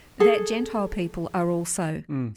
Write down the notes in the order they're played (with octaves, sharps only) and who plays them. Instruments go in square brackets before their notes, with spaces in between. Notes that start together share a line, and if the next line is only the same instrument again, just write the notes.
[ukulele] G#4 A4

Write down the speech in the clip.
that Gentile people are also mm.